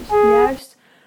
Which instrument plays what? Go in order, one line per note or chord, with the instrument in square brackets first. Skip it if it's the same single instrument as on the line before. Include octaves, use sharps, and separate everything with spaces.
[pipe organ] G#4